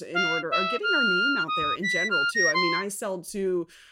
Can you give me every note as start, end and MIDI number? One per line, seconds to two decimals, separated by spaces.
0.14 0.39 77
0.51 0.77 76
0.83 1.43 89
1.48 1.74 87
1.83 2.09 95
2.10 2.30 89
2.35 2.51 94
2.54 2.79 84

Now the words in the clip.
in order of getting our name out there in general too. I mean, I sell to